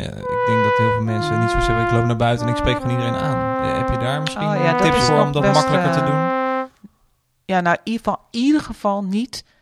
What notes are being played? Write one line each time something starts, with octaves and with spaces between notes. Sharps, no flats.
B4
F4
D4
C4
B3
C4
C4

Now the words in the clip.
Ja, ik denk dat heel veel mensen Mhm. niet zo zeggen, ik loop naar buiten en ik spreek gewoon iedereen aan. Ja, heb je daar misschien Oh tips voor om dat best, makkelijker te eh, doen? Ja, nou, in ieder geval, in ieder geval niet